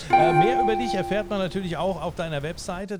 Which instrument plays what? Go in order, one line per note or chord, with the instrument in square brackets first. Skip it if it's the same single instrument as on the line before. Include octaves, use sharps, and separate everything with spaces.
[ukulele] F4 G5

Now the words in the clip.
Äh, mehr über dich erfährt man natürlich auch auf deiner Webseite.